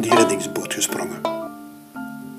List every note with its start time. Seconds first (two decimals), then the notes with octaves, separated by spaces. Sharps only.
0.12 F4
0.16 E4
1.25 E4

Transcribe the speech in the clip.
die reddingsboot gesprongen.